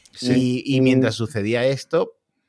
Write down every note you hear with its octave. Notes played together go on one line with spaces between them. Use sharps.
B2
C3